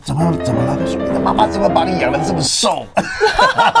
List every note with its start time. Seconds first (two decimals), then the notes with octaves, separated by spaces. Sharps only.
0.20 F2 E5
0.40 D#5
0.50 C3 E3 G3 C#5
0.60 D5
0.80 F2 C5
1.00 D5
1.10 C3 E3 G3
1.39 E2 E5
1.54 D#5
1.69 C3 E3 F5
1.84 F#5
1.99 E2 F#5
2.14 G#5
2.19 G5
2.29 C3 E3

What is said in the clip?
怎么怎么了？他说你的妈妈怎么把你养的这么瘦？